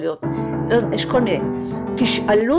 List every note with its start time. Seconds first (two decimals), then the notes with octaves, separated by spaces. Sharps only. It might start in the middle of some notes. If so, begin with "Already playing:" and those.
0.22 D2 C#3 E3 E4
0.37 A3
0.53 D2 C#3 E3
0.82 D2 C#3 E3
1.12 D2 C#3 E3 A3
1.21 G3
1.39 E2 B2 G3
1.71 E2 B2 A3
1.87 G3
2.01 E2 B2 A3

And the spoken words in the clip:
להיות, לא, יש כל מיני. תשאלו